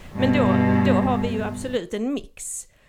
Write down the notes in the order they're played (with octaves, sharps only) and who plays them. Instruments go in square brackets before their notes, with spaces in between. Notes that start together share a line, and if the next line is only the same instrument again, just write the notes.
[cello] G2 B2